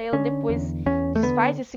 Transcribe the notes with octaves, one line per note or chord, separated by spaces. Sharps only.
D3 C#4
E2
E2 C#4
A3
D3 B3